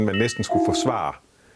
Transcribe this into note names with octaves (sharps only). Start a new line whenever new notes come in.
E6 A#6 E7 F#7
D#4 E4 F#4 E5 F5